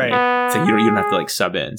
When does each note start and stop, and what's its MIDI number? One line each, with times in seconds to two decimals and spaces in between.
0.12 0.64 59
0.66 1.26 68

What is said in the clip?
Right. It's like you don't you don't have to like sub in.